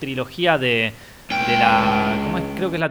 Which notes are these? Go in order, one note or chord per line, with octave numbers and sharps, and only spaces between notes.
C#2 G5